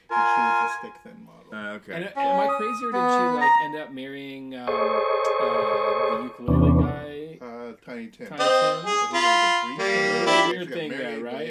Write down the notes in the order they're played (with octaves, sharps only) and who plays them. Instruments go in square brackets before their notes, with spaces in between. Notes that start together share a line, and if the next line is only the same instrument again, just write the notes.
[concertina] F4 A#4 [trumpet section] G#5
[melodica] C#4
D#6
B3
A#5
[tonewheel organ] G#4 A4 C5 C#5 D#5 C#6
E2 C3 E3 B3 C#4 D4
[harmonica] C4 D#5
G#4
F4 B5
G3 A#3
D4 E4 G4